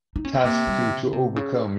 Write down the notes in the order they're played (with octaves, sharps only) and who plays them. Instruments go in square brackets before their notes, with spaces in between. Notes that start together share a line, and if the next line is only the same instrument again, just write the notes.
[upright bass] D#4
C#4
C4
[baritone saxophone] C3 [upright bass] A#3
[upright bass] G3
C#3
C3
C#3